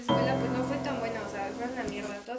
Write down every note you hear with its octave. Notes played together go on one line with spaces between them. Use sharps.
F1 C2 C#5 B5 G7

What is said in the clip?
escuela pues no fue tan buena, o sea, fueron una mierda todos